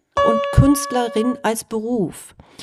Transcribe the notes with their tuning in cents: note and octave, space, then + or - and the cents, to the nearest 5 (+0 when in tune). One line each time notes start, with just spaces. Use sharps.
C#5 +30